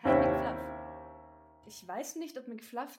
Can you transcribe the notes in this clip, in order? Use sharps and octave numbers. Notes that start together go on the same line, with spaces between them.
D#2 C3 C#4 E4 E5 G5